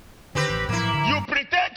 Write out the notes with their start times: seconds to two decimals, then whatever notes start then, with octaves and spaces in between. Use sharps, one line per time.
0.35 D3 D#3 C4 G4 B4
0.50 A1
0.69 A2 F3 F#3 A#3 E4
0.94 D3
1.08 G2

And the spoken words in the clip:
You pretend